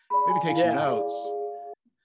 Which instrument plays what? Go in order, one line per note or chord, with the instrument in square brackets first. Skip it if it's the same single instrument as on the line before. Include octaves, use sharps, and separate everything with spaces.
[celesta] G#4 D5 B5
G#5
E4 F5
G#4 D5
G#4